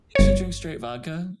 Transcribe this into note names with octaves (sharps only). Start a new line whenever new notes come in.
G1 C#5